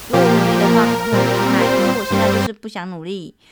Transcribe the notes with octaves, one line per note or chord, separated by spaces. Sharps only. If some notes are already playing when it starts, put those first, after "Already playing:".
A#2 F3 A#3 G4
A#4
A#2 G3 C4
C5
G2 G3 C4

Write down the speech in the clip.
如果我努力的话，可能会很厉害。可是我现在就是不想努力，